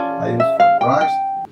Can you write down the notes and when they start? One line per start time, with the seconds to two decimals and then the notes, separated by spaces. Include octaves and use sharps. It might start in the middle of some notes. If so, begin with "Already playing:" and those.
Already playing: C#4 F4 A4 D5
0.40 E5
0.60 F5
0.81 G5
1.01 G5